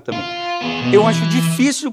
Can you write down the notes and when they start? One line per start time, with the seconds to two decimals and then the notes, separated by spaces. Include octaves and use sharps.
0.12 F4
0.61 B3 G#4
0.81 B2
0.99 E3